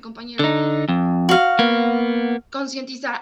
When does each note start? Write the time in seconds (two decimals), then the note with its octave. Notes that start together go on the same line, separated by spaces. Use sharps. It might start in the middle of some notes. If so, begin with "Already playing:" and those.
0.39 D3 D#4
0.89 F2
1.29 F#4 F5
1.59 A#3 B3